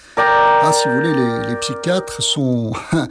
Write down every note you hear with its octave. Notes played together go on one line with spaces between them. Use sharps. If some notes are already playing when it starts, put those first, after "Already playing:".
A#4 D5 G5 A#5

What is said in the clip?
Ah, si vous voulez, les, psychiatres sont